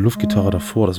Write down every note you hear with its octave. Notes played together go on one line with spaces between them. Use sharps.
G#3